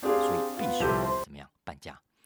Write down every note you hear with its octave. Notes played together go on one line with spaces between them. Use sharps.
C4 D4 G4 G#4 F5
B3 F4
C2 F3 G4 A4 C5 G6
C5